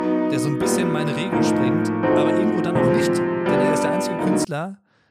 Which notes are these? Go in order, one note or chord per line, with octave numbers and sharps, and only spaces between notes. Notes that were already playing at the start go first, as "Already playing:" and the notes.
Already playing: F#3 B3 D#4
A#2 G3 B3
A2 F3 A#3 D#4
F3 A3 C4 D#4 F#4
C3 F3 G#3 C4
G3 B3 D4
D3 F#3 A#3 D#4